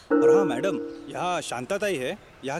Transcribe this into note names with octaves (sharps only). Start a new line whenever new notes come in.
D4 E4 A#4 C5